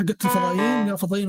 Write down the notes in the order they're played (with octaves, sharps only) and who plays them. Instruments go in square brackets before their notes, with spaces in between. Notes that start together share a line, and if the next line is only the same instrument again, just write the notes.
[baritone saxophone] B3
D3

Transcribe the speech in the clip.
يقتل فضائيين يا فضائيين